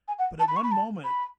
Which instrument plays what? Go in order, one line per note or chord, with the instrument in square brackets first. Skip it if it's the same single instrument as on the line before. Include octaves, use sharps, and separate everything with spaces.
[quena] G#5
F#5
A5
B5
C#6
B5
A5
B5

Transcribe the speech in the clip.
But at one moment,